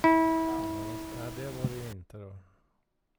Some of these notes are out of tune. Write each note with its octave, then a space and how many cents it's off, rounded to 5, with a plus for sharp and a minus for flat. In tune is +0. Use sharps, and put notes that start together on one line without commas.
E4 -25